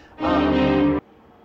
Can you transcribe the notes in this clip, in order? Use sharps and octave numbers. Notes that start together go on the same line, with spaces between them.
D#2 D3 G3 C4 D#4
C4 D#4